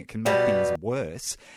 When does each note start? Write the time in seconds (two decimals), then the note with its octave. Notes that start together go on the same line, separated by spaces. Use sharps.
0.26 B2 G3 B3